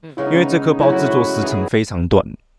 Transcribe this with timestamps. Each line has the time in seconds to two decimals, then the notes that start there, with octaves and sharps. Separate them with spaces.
0.17 C#3 G#3 B3 E4
0.27 D#4
0.35 C#4
0.44 D#4
0.80 G#2 F#3 A3 C#4 E4
0.93 F#4
1.06 E4
1.42 E3 B3 D#4 G#4